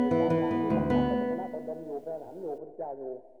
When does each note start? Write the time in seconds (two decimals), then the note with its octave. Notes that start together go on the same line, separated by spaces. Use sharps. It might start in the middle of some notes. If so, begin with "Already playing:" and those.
Already playing: B3
0.11 E3
0.30 E3
0.51 B3
0.70 D2
0.90 B3